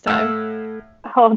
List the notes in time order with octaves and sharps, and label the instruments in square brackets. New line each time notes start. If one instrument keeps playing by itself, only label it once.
[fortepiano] A2 F5 F#5 [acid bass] A3 [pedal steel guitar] E6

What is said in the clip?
time. Oh,